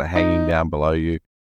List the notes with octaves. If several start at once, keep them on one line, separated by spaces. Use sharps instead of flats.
D#4